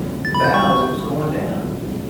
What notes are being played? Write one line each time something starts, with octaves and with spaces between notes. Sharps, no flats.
A6
B5
G6
C#6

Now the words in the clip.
the bow as it was